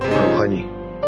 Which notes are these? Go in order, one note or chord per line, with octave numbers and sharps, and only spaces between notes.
C3 G#3 C4 C#4 D#4